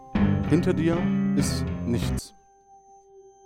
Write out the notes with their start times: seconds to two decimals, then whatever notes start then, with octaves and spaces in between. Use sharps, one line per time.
0.15 D2 G2 D3 G#3
0.44 F#2 C3
0.93 C#3 G3
1.39 E2 C3
1.67 F2
2.02 C2 B2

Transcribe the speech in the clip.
Hinter dir ist nichts.